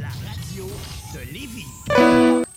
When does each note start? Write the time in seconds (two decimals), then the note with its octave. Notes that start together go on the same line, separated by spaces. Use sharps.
1.90 D5
1.93 C#5
1.95 B4
1.98 B3
2.00 E4